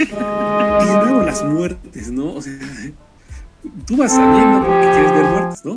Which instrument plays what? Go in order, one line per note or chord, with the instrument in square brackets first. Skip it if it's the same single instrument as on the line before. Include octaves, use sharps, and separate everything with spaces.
[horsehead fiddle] G#3 D#5
[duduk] C4 [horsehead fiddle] A4
[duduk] F3 [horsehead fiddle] G4 G#5